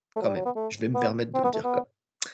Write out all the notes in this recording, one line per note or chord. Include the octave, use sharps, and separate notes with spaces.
A3
F#3
G3
F#3
B3
A3
B3
C4
B3
A3
B3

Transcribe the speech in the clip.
quand même, je vais me permettre de le dire comme